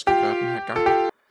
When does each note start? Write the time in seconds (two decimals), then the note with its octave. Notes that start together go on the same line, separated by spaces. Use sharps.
0.07 F4 G4
0.75 F4 A4
0.86 G4